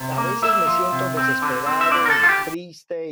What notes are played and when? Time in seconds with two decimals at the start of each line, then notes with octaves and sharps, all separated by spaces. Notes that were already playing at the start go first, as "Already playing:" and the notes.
Already playing: C3
0.18 A#3
0.42 A#3 E5
0.67 F3
0.92 C3
1.17 C4
1.42 D3
1.66 C4
1.81 E5
1.90 D3 D5
2.06 A#4
2.10 A4
2.16 D3
2.23 F4
2.29 G4